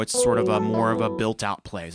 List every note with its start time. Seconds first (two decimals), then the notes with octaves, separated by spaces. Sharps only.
0.14 B3
0.34 F#3
0.54 A4
0.74 E4
0.92 B3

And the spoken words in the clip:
It's sort of a more of a built out place.